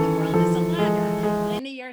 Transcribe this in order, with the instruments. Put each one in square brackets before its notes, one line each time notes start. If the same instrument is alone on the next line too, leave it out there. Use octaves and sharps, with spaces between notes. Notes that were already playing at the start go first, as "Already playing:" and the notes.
Already playing: [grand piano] D#3 E3 [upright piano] C#4 A4
[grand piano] F3 [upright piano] A4
[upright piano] G#3
G#3